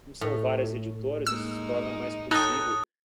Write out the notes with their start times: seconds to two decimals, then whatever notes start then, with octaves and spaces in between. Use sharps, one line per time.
0.21 A2
1.27 G#3 A#3 D#4 E6
2.31 D#4 A4 C#5 G5 D#6 F#6